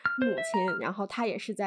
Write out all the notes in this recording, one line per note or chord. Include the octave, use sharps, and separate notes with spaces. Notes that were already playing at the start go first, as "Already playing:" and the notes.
F6
C5
E5
A#5
F6